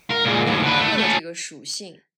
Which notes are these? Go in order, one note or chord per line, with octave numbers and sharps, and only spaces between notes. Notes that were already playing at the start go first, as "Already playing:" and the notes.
A#4
A#2 G#3
D#2 A2
D3 B4
A3
A3 C#4